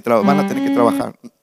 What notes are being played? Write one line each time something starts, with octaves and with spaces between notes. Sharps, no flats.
G3
C#4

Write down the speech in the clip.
van a tener que trabajar.